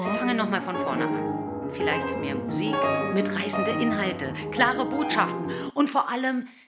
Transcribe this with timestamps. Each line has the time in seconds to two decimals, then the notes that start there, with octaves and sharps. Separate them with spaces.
0.05 C2 D#5
0.23 G3
0.40 A#2
0.58 C#4
0.74 A#1 C#5
0.86 C5
0.92 D#3
0.98 A#4
1.09 G#2 G#4
1.28 A#1
1.45 F1
1.62 C#3
1.79 F2 G#4
1.90 C5
1.97 F1
2.02 C5
2.14 G#2
2.31 A#3
2.48 D#3
2.67 C#4
2.73 C#5
2.83 G#1 D#5
3.01 G3
3.18 G2
3.35 C#4
3.53 G1 D#5
3.70 D#3
3.88 F2
4.05 G1
4.23 D#2
4.40 G#3
4.57 C#3 F5
4.75 D#4
4.91 C#2 F5
4.99 G#5
5.03 G5
5.09 F3
5.15 C6
5.27 C3
5.44 C#2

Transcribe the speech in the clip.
Sie fangen nochmal von vorne an. Vielleicht mehr Musik, mitreißende Inhalte, klare Botschaften und vor allem